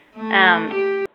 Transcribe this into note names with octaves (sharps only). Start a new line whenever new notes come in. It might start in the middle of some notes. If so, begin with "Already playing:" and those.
A3
G4